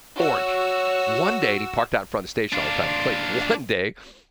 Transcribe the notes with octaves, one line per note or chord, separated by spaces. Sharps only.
F#4 C#5 E6
D4 F4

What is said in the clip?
orange one day, and he parked out in front of the station all the time in Clayton. One day,